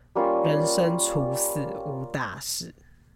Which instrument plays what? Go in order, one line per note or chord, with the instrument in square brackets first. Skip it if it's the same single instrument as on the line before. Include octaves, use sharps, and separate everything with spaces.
[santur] G3 A#3 C#4 F4